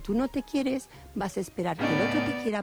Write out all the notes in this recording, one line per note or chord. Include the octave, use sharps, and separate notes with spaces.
A2 C#3 B3 C#4 D#4 D5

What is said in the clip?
tú no te quieres, vas a esperar que el otro te quiera